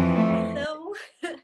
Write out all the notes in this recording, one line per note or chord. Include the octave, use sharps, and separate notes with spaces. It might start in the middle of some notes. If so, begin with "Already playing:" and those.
Already playing: F2 E3
A3